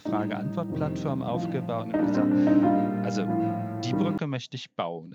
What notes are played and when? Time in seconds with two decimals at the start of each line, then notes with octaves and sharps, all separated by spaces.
0.05 A2 G3 D#4
0.70 F2 C3 D#3 G3
1.34 A2 F3
1.94 D#4
1.98 A#2 G3 D4
2.15 C4
2.31 D4
2.47 D#4
2.63 A#2 G3 F4
3.28 A2 F3
3.93 D#3 G3